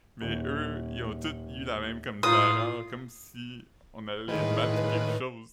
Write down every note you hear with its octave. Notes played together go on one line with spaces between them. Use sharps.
D#1
A2 F4 A#5 D#6 G6
A2 D#3 G#3 E4 B4 F5